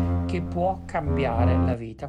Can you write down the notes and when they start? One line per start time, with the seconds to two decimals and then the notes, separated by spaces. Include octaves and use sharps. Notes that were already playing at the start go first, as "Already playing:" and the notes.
Already playing: F2
1.06 E2
1.37 F2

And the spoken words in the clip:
che può cambiare la vita.